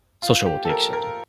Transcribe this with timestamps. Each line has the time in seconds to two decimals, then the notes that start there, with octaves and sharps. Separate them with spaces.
0.22 F4
0.46 G4
0.65 A4
0.69 A#4
0.93 A#4